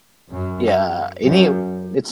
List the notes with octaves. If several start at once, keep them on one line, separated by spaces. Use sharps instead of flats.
F#2
F#2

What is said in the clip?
ya ini it's